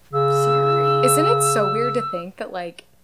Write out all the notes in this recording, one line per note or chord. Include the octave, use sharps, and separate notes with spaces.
C#3 E6